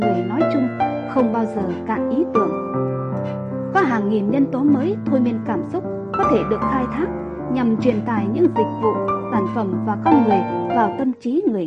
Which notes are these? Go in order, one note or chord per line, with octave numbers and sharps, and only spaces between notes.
A#2 F5
A#2 E5
D4 G5
A3
F2
C4
G3 D6
C3
G2
C4
G3
E3
A2
A2
D4
G3
E6
D2 D6
D2 C6
F3
D3
A2
A2
D4 A#5
C6
G3
D6
A2 C6
A2
G5
A#3 A5
G5
F3
F5